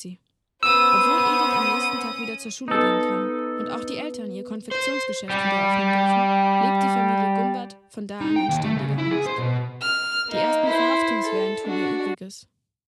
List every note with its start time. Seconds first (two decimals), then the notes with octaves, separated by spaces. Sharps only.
0.63 B3 C#4 C5 D#6 E6
2.68 B3 D#4 A4 B4
4.71 C5
5.30 G3 G4
8.21 D#4
8.36 G5
8.49 D#2
8.64 A3
8.77 C#3
8.98 E4
9.11 G#4
9.26 C5
9.39 B2
9.82 F6
10.29 A#3 D#4
10.66 E4 C5
11.23 A4
11.62 D4 F#4